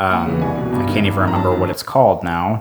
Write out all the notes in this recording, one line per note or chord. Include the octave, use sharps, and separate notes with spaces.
D#2 F#5
C#3 E3
C2 G#5
B2
G2
D#3
G2
D#3
A#5
F#2 A5
D#3